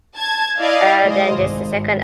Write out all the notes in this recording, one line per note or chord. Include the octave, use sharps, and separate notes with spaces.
A5 G#6
E4 D5 D#5 F5
G#3 C5 D#5
G#1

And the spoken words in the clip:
uh, then just a second.